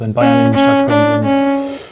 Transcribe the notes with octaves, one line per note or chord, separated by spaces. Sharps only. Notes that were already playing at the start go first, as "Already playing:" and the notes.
C#4
C#4
D4
C#4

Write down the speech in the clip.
wenn Bayern in die Stadt kommt, wenn